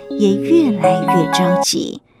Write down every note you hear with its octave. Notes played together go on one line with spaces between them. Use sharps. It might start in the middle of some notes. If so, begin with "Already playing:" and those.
Already playing: G#4 C#5
C#4
B2
G#3
G#3
E3 C#5 F#5
C#4
F#5 B5
C#4
G#5 C#6
C#4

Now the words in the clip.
也越来越着急，